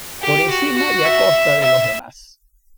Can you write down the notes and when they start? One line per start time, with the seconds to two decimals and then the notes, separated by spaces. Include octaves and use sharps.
0.22 G4
0.50 F#4
0.77 F#4
1.05 E5
1.62 E5